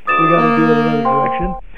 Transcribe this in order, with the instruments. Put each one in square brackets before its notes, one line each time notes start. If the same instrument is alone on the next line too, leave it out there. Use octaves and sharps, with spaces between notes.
[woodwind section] D2 D6 [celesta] D#6 A6 E7
[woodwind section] A#3
[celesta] C5 G5 C6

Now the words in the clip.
we've got to do it another direction.